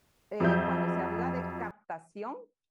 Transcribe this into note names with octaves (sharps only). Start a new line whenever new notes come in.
F2 F3 F#3 G#4 E5 G6